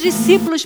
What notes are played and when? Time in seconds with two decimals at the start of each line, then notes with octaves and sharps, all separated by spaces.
0.04 A#3
0.07 A2
0.11 E3
0.14 A3